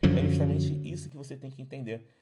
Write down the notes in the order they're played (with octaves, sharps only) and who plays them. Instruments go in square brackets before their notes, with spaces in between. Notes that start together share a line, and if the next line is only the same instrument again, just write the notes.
[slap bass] F#2 D3 F3 F#3